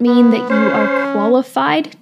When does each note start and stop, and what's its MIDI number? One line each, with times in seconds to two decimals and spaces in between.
0.07 0.50 59
0.50 1.32 61
0.50 1.04 72